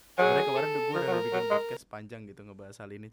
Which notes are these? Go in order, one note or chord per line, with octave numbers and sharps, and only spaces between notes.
F#3 G#4
A4
F3 A#4
F#3
F3
F#3
G#3